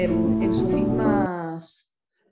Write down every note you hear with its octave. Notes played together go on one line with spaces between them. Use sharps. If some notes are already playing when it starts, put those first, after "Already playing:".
Already playing: A2
A3 E4
A2
A3 E4
B2
A3 D4
B2
A3 D4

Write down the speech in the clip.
en, sus mismas